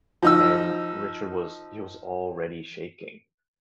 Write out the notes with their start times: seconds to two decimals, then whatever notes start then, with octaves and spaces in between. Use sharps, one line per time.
0.22 F3 D#4 E6